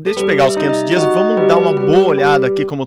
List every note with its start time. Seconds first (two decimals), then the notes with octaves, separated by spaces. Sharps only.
0.06 A4
0.17 G3 B4
0.43 E5
0.57 D#4
0.69 D#5
0.97 F#4 D#5
1.17 D#5
1.37 G3 B4
1.57 B4
1.77 G3 B4
2.18 G3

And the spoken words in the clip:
deixa eu pegar os 500 dias e vamos dar uma boa olhada aqui como